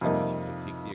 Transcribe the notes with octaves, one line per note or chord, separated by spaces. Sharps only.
F2 C3 G3 A#3 D#4